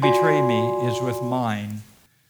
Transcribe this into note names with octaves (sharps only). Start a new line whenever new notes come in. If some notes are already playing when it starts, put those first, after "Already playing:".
F4 F#4 D5 G#5 C6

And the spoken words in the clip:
betray me is with mine